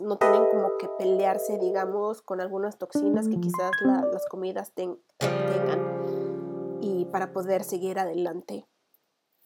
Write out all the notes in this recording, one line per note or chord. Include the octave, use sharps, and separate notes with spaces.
G4 A4 B4 D#5 E5
D4
A3
F3
C6
G#6
C4
D5
C#3 F3 G3